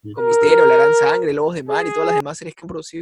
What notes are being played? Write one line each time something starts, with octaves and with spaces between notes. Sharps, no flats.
A#4
G#4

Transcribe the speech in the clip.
Con. Misterio, La Gran Sangre, Lobos de Mar y todas las demás series que han producido